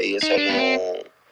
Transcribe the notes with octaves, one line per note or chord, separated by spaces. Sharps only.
D#4
D4
B3
C4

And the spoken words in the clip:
Io sono